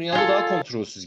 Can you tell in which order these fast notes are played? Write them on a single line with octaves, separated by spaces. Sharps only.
G#4 F4 A4